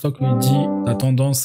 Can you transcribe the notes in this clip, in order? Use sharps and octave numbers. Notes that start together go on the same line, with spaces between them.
G2 G3 C4
D4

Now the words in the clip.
Talk lui dit t'as tendance